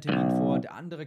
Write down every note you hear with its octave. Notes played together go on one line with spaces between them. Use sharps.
B1 G2